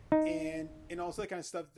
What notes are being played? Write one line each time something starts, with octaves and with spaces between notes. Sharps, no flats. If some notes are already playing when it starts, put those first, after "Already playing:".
D#4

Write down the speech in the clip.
and and all that kind of stuff.